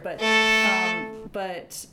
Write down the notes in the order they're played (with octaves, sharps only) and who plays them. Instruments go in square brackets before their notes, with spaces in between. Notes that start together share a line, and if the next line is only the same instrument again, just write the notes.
[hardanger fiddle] A3 A4